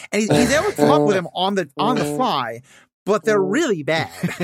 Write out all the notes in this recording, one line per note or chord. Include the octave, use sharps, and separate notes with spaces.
D3
D3
D3
D3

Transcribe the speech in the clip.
And he's, he's able to come up with them on the, on the fly, but they're really bad.